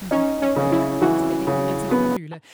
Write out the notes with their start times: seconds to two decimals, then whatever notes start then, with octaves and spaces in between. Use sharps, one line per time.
0.11 C#4 D#4
0.42 C#4
0.56 C#3
0.72 E4
1.02 E3 F#4
1.47 C#3
1.91 B3